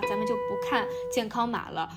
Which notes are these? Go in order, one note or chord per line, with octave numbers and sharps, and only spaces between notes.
B4